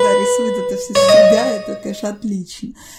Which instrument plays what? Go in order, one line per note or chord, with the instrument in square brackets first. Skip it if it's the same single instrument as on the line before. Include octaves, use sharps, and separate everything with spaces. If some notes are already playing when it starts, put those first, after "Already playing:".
Already playing: [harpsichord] B4
C#5
D#5